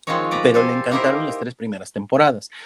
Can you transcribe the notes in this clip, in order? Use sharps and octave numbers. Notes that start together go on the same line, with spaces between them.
D#3 F3 G#3 C4 D#4 C#5
B4 D5 A#5
G4 A4 C5 G#5
A#3 D#4 E4 G4 A#4 C5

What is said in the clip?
pero le encantaron las tres primeras temporadas.